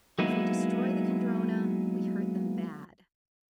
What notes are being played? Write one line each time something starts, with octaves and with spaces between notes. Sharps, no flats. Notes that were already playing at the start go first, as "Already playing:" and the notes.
F#3 G#3 A#3 B3 D#4 E4